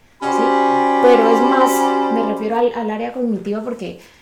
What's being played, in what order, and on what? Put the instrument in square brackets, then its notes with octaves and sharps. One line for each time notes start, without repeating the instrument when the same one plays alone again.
[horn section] C#4 F#4 G4 C5 D5 B5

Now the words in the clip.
¿sí? Pero es más, me refiero al, al área cognitiva porque